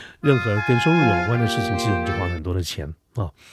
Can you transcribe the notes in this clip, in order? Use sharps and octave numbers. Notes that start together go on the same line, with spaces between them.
F4 D#6
G#5
F3
A#2 G4
C5
A4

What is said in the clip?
任何跟收入有关的事情，其实我们就花了很多的钱啊，